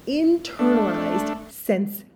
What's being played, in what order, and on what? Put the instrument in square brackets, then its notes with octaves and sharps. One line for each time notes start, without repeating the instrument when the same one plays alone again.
[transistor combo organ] A3 D4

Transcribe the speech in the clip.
internalized sense